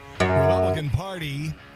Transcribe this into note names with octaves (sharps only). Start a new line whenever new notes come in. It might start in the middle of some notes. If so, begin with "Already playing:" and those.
F#2